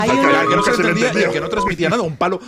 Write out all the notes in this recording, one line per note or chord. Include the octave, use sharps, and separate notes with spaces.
B5
D#4 G#4 C#5 C#6
D#6
F4 A#4 C#5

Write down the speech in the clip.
al que- al no se se le entendía y que no transmitía nada, un palo,